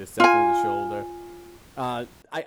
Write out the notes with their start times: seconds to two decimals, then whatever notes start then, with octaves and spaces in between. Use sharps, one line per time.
0.20 F4 G#5